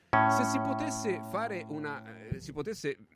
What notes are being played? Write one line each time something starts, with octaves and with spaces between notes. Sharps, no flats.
A2 C#4